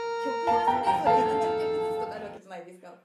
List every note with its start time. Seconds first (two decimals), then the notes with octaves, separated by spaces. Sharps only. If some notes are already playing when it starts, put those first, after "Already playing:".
Already playing: A#4
0.47 F5 A5
0.67 G5 A#5
0.87 G5 A#5
1.06 A4 F5 A5